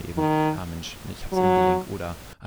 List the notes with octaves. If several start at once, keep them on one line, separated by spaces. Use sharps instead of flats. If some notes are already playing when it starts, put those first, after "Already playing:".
D#3
F#3